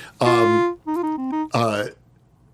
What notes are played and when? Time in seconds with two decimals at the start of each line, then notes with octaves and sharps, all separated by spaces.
0.26 F4
0.87 D#4
0.96 F4
1.03 D#4
1.18 C4
1.32 D#4